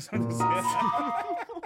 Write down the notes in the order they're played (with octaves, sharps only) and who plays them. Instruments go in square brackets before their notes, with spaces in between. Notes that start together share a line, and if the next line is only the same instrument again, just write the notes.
[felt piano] A#2
A#5 D#6
[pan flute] B5
D6
F5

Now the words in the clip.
そうですよ。